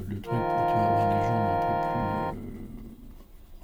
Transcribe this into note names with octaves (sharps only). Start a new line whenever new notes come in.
D#3 F3 F4 A#4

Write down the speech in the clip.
le truc pour tu vas avoir les jambes un peu plus euh,